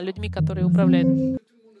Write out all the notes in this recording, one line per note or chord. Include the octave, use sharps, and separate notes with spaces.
F2
D#3
F3
C4
C5